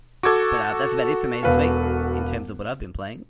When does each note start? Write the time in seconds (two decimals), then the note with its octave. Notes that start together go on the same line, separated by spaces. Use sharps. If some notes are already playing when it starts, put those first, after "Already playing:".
0.23 F#4 A4 D6 G#6
1.43 E1 B4 F5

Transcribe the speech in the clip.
But uh, that's about it for me this week in terms of what I've been playing.